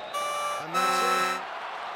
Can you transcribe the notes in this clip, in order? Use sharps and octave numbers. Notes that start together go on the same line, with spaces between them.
D5
F#3 C4 E6